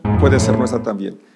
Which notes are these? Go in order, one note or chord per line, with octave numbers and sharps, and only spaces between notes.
G#2
F2
G#2
A2